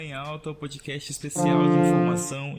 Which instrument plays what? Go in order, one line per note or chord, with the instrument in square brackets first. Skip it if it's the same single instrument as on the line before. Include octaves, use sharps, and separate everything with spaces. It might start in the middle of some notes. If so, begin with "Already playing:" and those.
[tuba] D3 [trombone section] F3